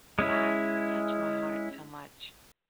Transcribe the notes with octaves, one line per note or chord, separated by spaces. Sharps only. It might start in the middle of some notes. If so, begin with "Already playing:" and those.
G#3 C#4 E4